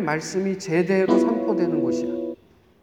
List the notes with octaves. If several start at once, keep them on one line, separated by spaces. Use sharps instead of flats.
B3 E4 F4 B4 C#5